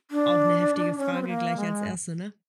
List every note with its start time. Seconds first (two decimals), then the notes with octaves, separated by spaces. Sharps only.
0.11 D4
0.98 C#4
1.13 C4
1.22 B3
1.28 A#3
1.56 G#3